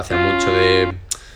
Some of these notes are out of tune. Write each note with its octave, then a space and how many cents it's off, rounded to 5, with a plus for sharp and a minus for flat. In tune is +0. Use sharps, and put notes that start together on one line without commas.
C#4 +0 F4 +0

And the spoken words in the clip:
hacía mucho, de